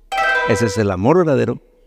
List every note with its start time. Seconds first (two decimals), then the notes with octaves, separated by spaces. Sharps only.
0.12 G5
0.18 E5
0.23 G5
0.29 C5
0.35 B4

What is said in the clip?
Ese es el amor verdadero